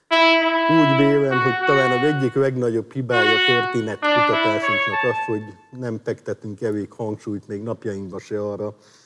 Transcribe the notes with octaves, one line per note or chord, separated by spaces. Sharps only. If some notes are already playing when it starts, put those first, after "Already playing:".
E4
E4
F#4
F#4
F#4
D4
E4
C#5
A5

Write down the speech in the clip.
Úgy vélem, hogy talán az egyik legnagyobb hibája történet kutatásunknak az, hogy nem fektetünk elég hangsúlyt még napjainkban se arra,